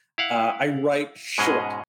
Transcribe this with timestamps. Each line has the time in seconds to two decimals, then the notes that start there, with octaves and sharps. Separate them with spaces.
0.18 E4 F5 F#5
1.38 G#2 B2 G#3 C#4 G#4 D#5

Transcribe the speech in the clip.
Uh, I write short.